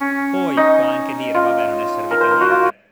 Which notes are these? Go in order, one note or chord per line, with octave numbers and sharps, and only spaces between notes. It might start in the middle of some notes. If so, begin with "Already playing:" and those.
Already playing: C#4
D#4
F4
A#4
C5
A#4
F#4
F4